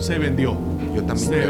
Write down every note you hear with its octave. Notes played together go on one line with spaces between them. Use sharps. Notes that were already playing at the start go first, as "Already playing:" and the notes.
Already playing: F1 A#4
C3
E2
F3
E2
D3
D2
F3
D2
C#3 A#4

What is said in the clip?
Se vendió. Yo también se creo.